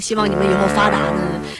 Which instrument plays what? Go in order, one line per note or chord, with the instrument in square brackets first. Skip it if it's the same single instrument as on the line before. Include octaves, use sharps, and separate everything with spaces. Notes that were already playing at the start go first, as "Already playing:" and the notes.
[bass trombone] D2